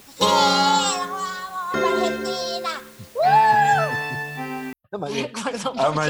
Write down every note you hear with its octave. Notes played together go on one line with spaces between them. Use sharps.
F#3 G#3 C#4 C5
D2 G4 C5 F6
D3 A3
D3 A5
C4 G4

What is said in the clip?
¡Sí! ¡Nos vamos para Argentina! Además, mucho.